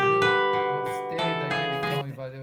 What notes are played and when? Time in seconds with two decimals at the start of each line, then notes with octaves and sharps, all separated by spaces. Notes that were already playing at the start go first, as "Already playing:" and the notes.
Already playing: A#2 G3 G4
0.22 D3 B4
0.53 B2
0.86 B2
1.18 E3 A4
1.50 C#3 G#4
1.83 G#3 G#4